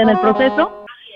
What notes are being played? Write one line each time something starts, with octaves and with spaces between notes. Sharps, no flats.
B3
F#4
C4
G#3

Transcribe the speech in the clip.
en el proceso